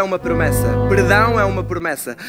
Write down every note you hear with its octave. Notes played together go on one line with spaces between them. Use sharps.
G#1 B3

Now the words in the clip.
uma promessa, perdão é uma promessa,